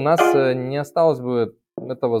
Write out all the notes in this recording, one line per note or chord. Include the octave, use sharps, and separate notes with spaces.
F4 G#4 D5 D#5 F5 F#5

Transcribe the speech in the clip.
нас не осталось бы этого